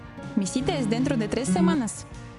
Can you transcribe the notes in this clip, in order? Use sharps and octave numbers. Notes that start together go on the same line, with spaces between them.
C#4
D#3
F#3